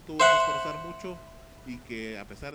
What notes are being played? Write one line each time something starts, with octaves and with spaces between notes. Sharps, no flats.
C5 E5 F#5